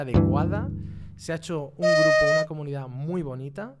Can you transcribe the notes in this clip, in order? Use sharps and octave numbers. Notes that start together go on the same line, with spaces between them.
D2 G2 E3
D#5